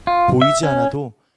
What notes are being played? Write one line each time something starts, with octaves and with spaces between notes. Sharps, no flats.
F4
E5
C#4